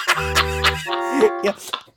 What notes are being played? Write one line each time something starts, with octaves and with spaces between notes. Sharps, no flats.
D#2 G4 B4
F4 G4 C#5 A#5